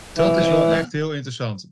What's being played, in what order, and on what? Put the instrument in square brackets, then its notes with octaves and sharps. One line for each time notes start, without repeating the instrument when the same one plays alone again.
[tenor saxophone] E3